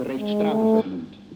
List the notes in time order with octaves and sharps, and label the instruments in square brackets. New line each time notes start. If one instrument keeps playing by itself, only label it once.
[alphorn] G#3
A3